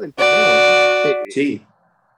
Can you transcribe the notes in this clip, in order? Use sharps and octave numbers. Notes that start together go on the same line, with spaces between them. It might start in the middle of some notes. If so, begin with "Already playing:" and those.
F#4 D5